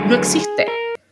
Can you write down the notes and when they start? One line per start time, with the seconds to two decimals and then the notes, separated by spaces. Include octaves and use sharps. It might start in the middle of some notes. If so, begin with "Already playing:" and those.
Already playing: F#2 D3 F#3 A3 G#4
0.68 A#4